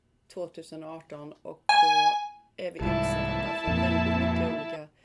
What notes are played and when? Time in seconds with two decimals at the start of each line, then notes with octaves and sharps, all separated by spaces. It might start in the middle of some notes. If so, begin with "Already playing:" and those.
1.69 G#5
2.81 C2 G#2 E4 A5
3.67 F2 A#2